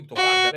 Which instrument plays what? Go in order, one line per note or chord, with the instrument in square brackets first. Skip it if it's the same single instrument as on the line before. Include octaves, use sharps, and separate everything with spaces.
[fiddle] F#4